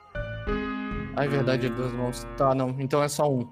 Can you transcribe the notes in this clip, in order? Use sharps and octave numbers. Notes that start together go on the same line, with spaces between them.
A1 D5 F#6
G#3 C4 G#4
F1
A#2